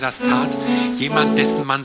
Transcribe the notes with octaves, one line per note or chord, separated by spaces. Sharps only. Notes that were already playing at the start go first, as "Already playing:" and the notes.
C#3 A3 B3 C#4
B3
E3 A3 C#4 F#4 A4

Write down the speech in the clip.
das tat, jemand, dessen man